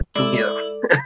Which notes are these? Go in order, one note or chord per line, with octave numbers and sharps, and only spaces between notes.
G#3 E4 A4 D5 E6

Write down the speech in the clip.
miedo.